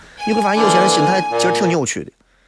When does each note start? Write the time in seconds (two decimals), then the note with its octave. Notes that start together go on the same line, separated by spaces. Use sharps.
0.19 G#5
0.57 D3 E3 A#3
1.31 A#2